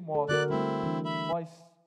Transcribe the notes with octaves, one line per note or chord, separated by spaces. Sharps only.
A4
D3 F#4 A#4 D5 F#6
G3 A3 C4 E4
E3 D4
E5 B5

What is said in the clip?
mostra: nós,